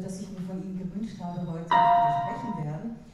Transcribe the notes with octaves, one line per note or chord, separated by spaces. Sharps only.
F5 A#5 B5